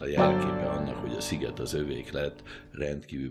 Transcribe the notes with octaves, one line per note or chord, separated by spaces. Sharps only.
G1 F#3 C5 D5 G5 E6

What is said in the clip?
a jelképe annak, hogy a sziget az övék lett rendkívül